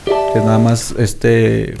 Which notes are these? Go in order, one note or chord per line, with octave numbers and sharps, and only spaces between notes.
G4 D5 E5 A5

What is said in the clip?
Que es nada más este...